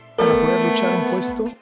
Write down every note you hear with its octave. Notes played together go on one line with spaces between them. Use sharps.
A3 B3 A4 A#4 D5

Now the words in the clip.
para poder luchar un puesto